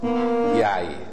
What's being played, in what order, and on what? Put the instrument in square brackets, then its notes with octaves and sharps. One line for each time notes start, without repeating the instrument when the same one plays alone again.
[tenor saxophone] A#3 [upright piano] B3
[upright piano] D4